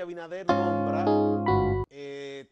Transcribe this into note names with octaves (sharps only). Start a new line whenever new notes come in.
G#2 C#4 F4
D#4 G#4
G1 F#4 B5